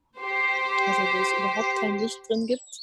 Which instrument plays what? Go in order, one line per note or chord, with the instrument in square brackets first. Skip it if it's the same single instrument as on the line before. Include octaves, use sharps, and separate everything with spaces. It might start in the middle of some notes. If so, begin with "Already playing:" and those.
[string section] G4 C5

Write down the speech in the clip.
Also wo es überhaupt kein Licht drin gibt.